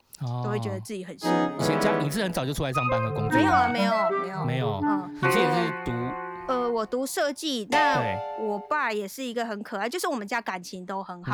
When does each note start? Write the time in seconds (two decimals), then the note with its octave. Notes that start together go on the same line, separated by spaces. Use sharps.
1.23 F3 B3 C#4 D#4 G#4
1.59 D#3 E3 G3 G#3 B3 C#4
2.75 D#6
2.89 C5
3.07 D3
3.30 D#4
3.51 F#5
3.77 G3
3.91 E5
4.11 G4
4.33 D#3
4.59 C#3
4.79 D4
5.23 F3 F#4
7.72 G#4 D5 F5 F#5 A5